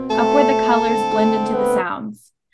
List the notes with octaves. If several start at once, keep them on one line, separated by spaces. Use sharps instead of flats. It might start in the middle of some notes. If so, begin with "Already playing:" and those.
Already playing: B2 C4
A3 A4
D3 A3 C4
B3 B4